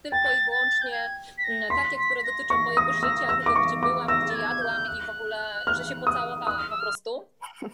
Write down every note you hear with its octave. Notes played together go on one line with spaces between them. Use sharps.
G5 A6
A6
G6
G#6
B6
A#6
C6 B6
B6
B6
A#6
C#6
D#6
E6
E6
D6
C#6
D6
E6 A#6
A6
G#6
G6
F#6
F6
D#6
D#6 F#6
F6
E6
F6